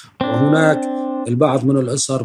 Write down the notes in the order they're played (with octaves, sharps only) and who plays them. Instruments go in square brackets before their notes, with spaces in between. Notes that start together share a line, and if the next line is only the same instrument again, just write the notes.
[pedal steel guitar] C4 D4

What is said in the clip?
وهناك البعض من الأسر